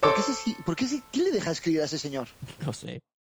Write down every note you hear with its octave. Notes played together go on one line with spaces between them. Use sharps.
A4 C5 C#5 D6 E6